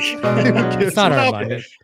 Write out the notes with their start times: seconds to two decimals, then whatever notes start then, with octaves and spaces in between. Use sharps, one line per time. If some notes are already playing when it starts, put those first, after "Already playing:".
Already playing: D4
0.23 B2 G#3 D4
0.58 F#3 B3 F4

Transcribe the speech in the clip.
shit? it's not our money.